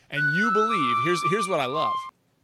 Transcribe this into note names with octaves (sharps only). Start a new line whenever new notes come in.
F#6
E6
D6
C6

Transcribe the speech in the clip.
And you believe. Here's here's what I love,